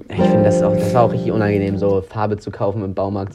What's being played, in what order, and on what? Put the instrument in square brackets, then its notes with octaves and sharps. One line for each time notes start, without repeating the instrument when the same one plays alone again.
[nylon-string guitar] D2 F3 G3 A#4 C5 D5